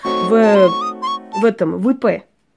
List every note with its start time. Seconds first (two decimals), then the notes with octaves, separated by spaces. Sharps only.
0.03 A3 C4 D#4 F#4 C#5 C#6
0.42 A5
0.55 C6
0.68 C#6
0.81 D#6
1.02 C6
1.07 C#6
1.33 A5